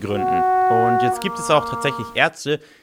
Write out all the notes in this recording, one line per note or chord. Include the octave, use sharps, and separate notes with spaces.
F#4
A#3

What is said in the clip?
Gründen. Und jetzt gibt es auch tatsächlich Ärzte,